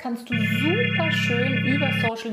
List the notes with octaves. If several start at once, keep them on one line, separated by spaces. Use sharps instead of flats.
A2 D3 F3 G#3